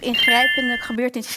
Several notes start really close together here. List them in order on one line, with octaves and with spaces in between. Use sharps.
F7 G7 C7 A6